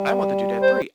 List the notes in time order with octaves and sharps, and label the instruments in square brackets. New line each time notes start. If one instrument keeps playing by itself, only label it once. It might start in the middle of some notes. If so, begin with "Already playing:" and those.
Already playing: [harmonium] G3
[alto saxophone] C5